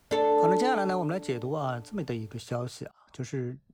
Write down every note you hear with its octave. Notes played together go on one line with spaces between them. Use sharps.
D4 A4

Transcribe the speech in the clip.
好，那接下来呢，我们来解读啊这么的一个消息啊，就是。